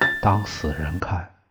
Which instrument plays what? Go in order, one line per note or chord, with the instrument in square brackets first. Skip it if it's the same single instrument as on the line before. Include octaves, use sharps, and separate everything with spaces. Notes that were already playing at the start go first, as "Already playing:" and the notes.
[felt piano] A6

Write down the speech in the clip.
当死人看，